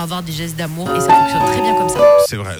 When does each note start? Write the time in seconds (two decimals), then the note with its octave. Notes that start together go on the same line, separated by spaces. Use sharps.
0.86 F#2 C#3
1.09 C#4 A5
1.40 F#3 D#4
1.95 B4 D5